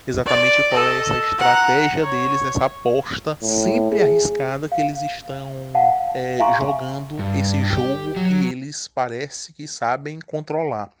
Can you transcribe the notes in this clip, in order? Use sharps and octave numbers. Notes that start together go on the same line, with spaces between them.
D5
A4 D#5
F#5 A#5
C#5
A2
G#4
F5
F5 F#5 A5
E5 F5 G#5 A#5 C6 C#6
G2
G4
F#3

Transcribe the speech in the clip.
exatamente qual é essa estratégia deles nessa aposta sempre arriscada que eles estão é, jogando esse jogo que eles parece que sabem controlar.